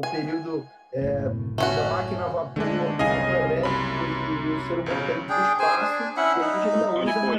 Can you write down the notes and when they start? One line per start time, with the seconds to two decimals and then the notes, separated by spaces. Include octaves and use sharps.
0.03 G#5
1.01 F#1 A2
1.58 A3 C#4 F#4
2.56 D3 G#3 A3 D4
2.99 F#1 C2 C#3 D#5 F5 G#5
3.63 F#2 B5
4.86 B1 C#3
5.29 D4 G#4 G5
5.59 G#4 C5 G#5
5.81 D4
6.17 C#4 E4 E5 F#5
6.41 D#4
7.07 E4 G#5